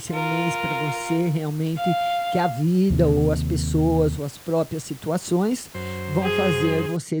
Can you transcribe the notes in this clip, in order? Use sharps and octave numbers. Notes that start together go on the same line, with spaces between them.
F4 A#4
F5
D#2 C3
F#2 C5
G#4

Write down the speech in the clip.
ser um mês para você realmente que a vida ou as pessoas ou as próprias situações vão fazer você